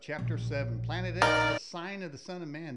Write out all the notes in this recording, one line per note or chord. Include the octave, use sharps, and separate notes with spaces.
A#1
D#4 A#4 D5